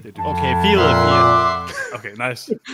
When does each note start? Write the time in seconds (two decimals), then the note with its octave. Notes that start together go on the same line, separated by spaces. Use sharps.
0.18 F2 A5
0.77 A#2 A#4 E5 F#5 C6
1.11 D6